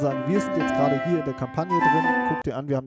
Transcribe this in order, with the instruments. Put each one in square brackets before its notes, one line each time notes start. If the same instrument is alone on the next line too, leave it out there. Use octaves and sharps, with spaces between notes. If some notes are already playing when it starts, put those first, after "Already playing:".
Already playing: [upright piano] D4
C4
[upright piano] C4 [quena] D5
[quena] D5
[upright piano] C4
[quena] E5
B5
[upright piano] C4 [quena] A5
[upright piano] B3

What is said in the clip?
sagen, wir sind jetzt gerade hier in der Kampagne drin, guck dir an, wir haben